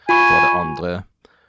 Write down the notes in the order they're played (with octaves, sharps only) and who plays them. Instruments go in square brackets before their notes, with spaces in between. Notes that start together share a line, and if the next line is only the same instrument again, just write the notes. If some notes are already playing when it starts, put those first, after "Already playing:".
[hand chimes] F4 B5 C#6 [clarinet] G#5